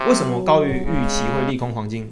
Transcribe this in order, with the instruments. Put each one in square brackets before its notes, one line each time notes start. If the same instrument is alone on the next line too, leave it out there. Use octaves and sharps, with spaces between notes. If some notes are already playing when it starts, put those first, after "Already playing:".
Already playing: [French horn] C3
[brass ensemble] F#3
[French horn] C#3 [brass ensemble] G#3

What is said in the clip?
为什么高于预期会利空黄金？